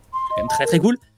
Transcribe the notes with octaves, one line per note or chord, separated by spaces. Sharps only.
C6
D#5
A5
A#4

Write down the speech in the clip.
c'est quand même très très cool,